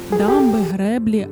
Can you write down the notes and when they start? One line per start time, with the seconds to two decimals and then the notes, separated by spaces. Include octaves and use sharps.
0.12 G#4
0.20 A4
0.28 G4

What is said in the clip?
дамби, греблі,